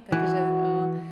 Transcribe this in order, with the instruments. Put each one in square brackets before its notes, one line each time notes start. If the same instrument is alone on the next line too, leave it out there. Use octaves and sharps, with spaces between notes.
[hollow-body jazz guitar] E3 [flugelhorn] F#4